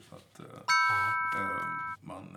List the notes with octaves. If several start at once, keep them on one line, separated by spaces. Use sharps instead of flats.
B5 E6 G6 C#7